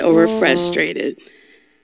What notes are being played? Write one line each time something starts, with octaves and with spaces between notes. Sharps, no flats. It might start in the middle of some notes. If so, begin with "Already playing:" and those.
A3
F3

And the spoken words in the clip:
or we're frustrated.